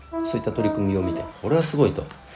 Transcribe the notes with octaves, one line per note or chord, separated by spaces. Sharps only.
E4
D#4
E4